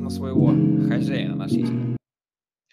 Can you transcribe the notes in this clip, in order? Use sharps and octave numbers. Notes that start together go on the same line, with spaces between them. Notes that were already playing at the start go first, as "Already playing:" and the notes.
Already playing: F#2 A#3
C#3 E3 G#3 B3 D#4
B2 A#3 E4